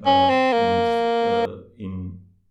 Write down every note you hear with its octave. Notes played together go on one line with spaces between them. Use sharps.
C#4
C4
A#3